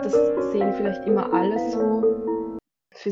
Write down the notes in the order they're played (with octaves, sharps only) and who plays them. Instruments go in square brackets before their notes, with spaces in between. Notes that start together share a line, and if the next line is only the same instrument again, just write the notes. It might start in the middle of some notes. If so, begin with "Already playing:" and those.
Already playing: [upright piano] C4 C#4 [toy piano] D5
[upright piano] D4 [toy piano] A#4
[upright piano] C#4 [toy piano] F#4
[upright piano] C4 [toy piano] F5
[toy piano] C#5
[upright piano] B3 [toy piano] A4
[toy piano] E4
[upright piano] B3 [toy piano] F5
[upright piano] A#3
A3
[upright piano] A#3 [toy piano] C#5
[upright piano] A#3 [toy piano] A4
[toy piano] E4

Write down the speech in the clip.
das sehen vielleicht immer alle so für